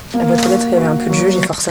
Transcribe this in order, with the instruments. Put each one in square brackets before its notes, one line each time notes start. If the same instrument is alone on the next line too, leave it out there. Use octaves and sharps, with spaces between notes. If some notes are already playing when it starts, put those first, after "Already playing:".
[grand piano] A#3
F#4
F#4
F#3